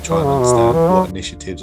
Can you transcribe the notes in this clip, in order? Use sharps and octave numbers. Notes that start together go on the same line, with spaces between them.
E3
C#3
B2
A#2
E3
F#3